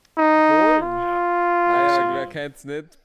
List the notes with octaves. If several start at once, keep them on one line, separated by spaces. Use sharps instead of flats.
D#4
F4